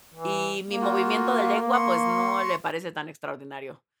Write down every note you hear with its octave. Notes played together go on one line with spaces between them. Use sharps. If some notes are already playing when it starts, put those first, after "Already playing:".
E3
A#3
F4 F#4
C6 C#6